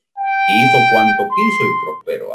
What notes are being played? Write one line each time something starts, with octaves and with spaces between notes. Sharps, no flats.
G5
C6